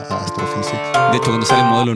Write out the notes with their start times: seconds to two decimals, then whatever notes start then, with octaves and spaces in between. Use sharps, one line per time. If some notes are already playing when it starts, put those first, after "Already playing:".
Already playing: D3
0.11 F3
0.39 D3
0.67 A3
0.94 C3 F5
1.23 D#3
1.49 C3 G5